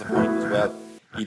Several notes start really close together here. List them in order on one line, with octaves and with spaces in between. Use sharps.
A3 F#4 E4 B3